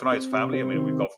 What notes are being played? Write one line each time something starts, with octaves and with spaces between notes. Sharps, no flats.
C4
C3
C4
D#3